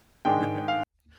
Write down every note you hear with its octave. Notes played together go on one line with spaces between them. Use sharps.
G#2 D#3 G#3 D4 G5
F5